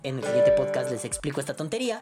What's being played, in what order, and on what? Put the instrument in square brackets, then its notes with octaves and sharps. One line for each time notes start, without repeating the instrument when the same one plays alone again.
[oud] D3 G3